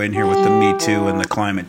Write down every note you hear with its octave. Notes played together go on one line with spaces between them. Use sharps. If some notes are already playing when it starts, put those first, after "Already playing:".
G4
E3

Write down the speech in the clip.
in here with the Me Too and the climate